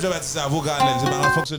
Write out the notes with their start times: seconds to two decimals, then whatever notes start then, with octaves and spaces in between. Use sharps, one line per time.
0.80 C4
1.06 F#4
1.23 C5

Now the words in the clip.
Jean-Baptiste, avocat, c'est pas en fonction